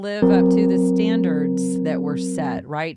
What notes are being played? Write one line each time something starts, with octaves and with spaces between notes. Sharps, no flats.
F#3 C4 A#4